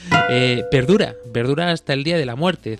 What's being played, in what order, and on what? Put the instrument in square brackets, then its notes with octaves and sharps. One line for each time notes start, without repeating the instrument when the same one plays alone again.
[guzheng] B4 F5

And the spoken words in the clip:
eh, perdura, perdura hasta el día de la muerte.